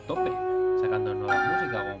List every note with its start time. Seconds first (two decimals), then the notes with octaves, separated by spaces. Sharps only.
0.16 F#4
1.28 G5 F6 A6